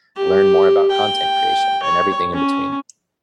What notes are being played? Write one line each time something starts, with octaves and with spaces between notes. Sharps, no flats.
G4
G5
C#5
C#4